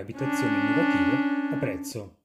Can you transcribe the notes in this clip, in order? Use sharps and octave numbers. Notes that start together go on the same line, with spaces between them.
C#4 D4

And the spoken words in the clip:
abitazioni innovative a prezzo,